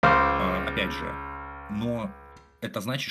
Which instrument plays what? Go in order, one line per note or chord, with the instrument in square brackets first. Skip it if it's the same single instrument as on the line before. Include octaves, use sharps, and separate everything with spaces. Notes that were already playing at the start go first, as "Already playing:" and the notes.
[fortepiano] C#2 C5 F5 D6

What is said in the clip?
А, опять же, но это значит,